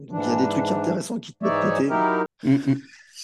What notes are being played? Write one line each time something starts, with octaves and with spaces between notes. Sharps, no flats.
G#2 E3 D4
G#2 E3 D#4 C#5 D5 E5
F#3 D#4 E4 G4 A#4